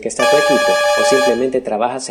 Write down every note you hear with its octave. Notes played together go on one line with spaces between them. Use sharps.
D5 G#5